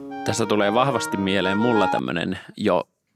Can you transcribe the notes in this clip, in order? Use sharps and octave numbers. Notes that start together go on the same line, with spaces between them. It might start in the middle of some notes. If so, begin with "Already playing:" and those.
Already playing: C#3
G5
D#3 A#4
A#4
G5
C#5
A#4
D#4
A#4
A#4
D#3 A#4
C#3 G#5